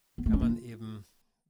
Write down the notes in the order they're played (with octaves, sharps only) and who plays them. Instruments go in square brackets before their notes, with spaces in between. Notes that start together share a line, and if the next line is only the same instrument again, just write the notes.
[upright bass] B3
A3
C#4
A#3
F4